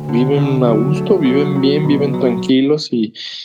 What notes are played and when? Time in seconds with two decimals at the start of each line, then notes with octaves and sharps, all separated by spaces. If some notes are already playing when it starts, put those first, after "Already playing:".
Already playing: D2
0.09 D3
0.37 D3
0.67 F#3
0.96 A3
1.25 F#3
1.56 F#3
1.84 B2
2.14 F#3